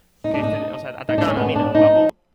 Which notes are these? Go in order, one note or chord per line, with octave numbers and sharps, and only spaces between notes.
D#4
D4
D#4
D#4
D4
C#4
B3
D4
D#4